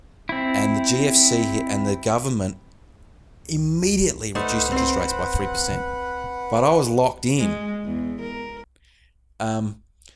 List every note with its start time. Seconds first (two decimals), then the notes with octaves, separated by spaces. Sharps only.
0.29 C4 E4
4.35 A3 D#4 B4 C5 F#5
4.72 C4 C5
7.37 G#3
7.85 E2
8.21 A#4